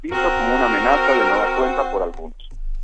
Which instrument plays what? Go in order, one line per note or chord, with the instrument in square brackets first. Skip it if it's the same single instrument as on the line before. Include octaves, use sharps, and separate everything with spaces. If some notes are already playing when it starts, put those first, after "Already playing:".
[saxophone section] C4 F#4 [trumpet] A#4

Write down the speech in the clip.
visto como una amenaza de nueva cuenta por algunos.